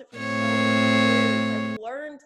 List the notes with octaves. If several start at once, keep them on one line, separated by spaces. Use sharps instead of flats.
A2 C4 C#5